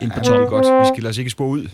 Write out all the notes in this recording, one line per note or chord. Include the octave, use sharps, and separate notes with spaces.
B3
C4